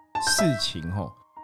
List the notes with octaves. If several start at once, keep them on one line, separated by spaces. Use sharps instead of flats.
A5
G6
E5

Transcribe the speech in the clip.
事情哈。